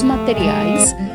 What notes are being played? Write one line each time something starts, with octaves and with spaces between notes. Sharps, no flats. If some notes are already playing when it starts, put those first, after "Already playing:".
Already playing: A3
G#3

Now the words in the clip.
materiais